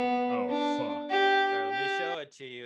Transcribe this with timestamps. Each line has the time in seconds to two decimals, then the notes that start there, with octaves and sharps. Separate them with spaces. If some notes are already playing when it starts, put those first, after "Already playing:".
Already playing: B3
0.49 D4
1.09 G4
1.70 G4